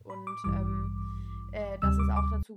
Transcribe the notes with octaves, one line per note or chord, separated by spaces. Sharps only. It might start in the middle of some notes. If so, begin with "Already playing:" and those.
Already playing: A2
B5
D6
A1 G2 E3 G3 D6
D2 C3 G3 E6
D6
D6